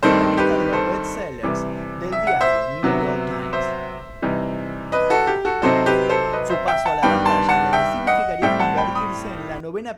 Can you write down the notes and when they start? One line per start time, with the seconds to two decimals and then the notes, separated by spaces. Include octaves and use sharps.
0.03 G2 D#3 G3 C4 D#4 A4 C5
0.37 G4 B4
0.73 A4 C5
1.43 C3 E3 G3
2.12 E5
2.27 F#5
2.41 C5 E5
2.83 C3 F#3 B3
3.53 C5 E5
4.22 C3 E3 G3 D#4
4.92 B4 D#5
5.10 F#4 A4
5.27 G4
5.45 F#4 A4
5.62 C3 F#3 C4 D#4 A4 C5
5.86 G4 B4
6.09 A4 C5
6.33 B4 D#5
6.49 C5 E5
6.68 E5 G5
6.85 F#5 A5
7.02 G2 D#3 G3 B3 G5 B5
7.25 A5 C6
7.49 F#5 A5
7.73 E5 G5
8.07 D#5 F#5
8.42 A2 G3 C4 E5 G5
8.59 F#5 A5
8.77 G5 B5
8.95 B5 D#6